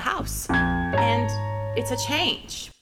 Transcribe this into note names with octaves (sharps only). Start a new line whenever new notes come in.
G#1
A#1 F2 G#6
G#2 C#5 A5 A#5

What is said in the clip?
house. And it's a change,